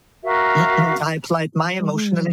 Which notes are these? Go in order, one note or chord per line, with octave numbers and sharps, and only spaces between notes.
F#4 A#4 E5 F5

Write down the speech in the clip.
Mm-mm. I applied my emotional mm.